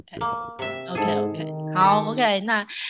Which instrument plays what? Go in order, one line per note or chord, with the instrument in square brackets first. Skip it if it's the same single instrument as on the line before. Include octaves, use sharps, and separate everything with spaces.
[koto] A#3
C3 E5
[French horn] G#2 [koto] G#4 A4
[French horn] D#3
[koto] G4 A4